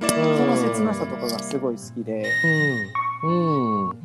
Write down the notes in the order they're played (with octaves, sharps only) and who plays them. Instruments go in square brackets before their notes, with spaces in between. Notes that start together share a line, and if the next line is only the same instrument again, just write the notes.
[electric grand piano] A#3 E4 D5 E7
[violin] A#6
[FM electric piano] C#6